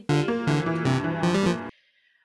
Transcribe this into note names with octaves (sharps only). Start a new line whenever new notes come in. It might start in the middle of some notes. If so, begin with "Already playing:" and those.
D3 F4
A#3
D3 E3
E3
G2 C3
E3
E3 F3
G3
F3 A#3